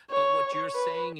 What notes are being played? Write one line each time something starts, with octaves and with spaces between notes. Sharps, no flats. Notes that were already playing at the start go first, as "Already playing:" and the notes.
C#5
B4